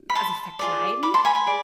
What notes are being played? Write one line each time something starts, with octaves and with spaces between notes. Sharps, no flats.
B5
A5 C6
F4 G#4 D5
B5 D6
A5 C6
G#5 B5
G#5 B5
G#4 D5